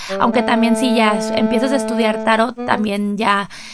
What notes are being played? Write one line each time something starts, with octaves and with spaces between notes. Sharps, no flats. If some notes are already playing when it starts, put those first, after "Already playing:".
G3
A3
B3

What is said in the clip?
aunque también si ya empiezas a estudiar tarot, también ya